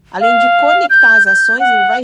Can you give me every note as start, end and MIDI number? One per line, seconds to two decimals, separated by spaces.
0.20 0.86 77
0.90 1.26 91
1.26 1.58 91
1.59 1.96 78